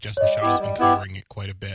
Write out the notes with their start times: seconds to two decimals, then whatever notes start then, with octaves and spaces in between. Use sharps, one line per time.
0.17 C#5
0.21 G3 D#5
0.41 B3 E4 G4
0.59 G3
0.79 B3 E4 G4